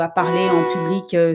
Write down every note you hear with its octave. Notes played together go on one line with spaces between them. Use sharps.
F#4 B4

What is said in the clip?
à parler en public euh,